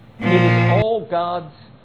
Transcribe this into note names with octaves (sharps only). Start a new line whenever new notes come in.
A#2 F3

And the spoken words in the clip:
It is all God's